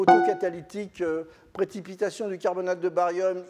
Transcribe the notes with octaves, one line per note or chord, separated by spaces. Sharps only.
F3 F#5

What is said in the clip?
autocatalytique, euh, précipitation du carbonate de barium,